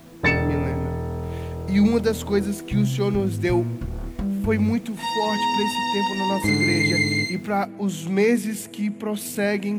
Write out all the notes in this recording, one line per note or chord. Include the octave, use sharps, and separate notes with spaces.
E1 A6 C#7 E7
C3
G#2
A#2
D1
G3
G2
A#5
G#2 D3 C7